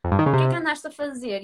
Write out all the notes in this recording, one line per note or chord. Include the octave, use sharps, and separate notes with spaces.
F2
G2
D#3
C#3
C3